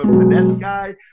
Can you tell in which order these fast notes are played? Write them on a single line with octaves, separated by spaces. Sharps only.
G#3 B2 F#3